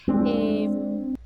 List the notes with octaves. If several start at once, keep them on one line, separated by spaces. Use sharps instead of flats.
G#3 C4 D4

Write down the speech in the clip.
Em,